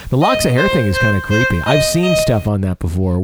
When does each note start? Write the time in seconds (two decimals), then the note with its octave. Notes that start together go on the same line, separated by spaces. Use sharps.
0.22 D#5
0.58 C5
0.94 C5
1.31 C5
1.67 D#5
2.03 D#5